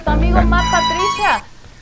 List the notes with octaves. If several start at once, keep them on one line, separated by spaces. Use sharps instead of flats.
A1
B5
C#6
D#7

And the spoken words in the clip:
tu amigo Matt Patricia.